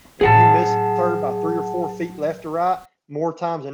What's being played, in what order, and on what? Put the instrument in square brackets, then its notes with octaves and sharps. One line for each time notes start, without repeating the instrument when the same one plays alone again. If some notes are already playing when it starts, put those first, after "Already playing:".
[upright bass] A2 F#3 [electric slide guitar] G#4 F#5 A5